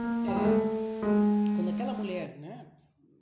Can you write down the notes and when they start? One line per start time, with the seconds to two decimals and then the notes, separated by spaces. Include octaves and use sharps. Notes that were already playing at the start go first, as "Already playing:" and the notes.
Already playing: A#3
0.28 G3
0.36 G#3
0.45 A3
1.02 G#3